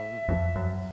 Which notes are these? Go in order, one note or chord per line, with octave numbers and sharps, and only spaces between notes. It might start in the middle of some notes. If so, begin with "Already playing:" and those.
Already playing: E5
F2
F#2